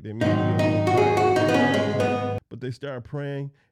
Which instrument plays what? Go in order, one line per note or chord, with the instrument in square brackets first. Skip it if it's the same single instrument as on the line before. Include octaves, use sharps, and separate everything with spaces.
[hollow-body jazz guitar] G#2 D#3 F#3 D#4
D#4
F#4
G#4
F#4
D#4
B3
C#4
G#3
B3